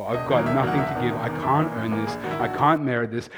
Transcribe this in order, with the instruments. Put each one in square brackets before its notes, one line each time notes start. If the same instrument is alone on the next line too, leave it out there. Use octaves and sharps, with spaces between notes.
[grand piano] E1 D#5
E2 D#3 F#3 A#3
E1 E5
E2 D#3 F#3 A#3 F#5
E1 E5
F#5
E2 D#3
E1
E2 D#3
F#2 E5
E3 A#3
F#2
E3 A#3
A#1 G#4
G#2 D#3 F#4
E4
A#1 F#4
D#3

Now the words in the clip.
I've got nothing to give. I can't earn this. I can't merit this.